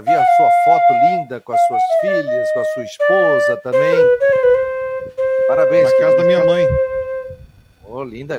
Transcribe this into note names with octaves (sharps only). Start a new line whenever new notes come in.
F5
F#5
F5
F5
F#5
E5
D#5
D5
D#5
D5
C5
A#4
B4
C#5
C5
B4
C5
C5